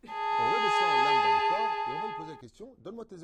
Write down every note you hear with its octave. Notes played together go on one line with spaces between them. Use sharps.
G#4 A5